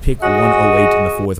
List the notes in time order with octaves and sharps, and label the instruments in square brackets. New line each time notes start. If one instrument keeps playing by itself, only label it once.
[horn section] F#4 G#4 D#5